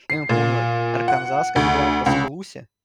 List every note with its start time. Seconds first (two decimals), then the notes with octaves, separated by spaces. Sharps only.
0.10 C7
0.29 A#2
1.08 F#5
1.56 D2
2.06 C#2